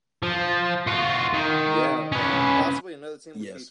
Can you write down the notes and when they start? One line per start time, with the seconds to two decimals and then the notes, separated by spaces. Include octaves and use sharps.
0.23 F3
0.87 F4 F#4
1.34 D#3
2.12 C#4 B4